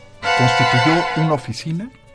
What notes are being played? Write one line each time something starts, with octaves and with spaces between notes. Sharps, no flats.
B4 C5 F5 F#5 A5 B5